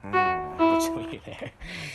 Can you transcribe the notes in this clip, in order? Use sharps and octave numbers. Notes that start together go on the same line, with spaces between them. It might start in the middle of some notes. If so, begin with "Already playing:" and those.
F#4
E4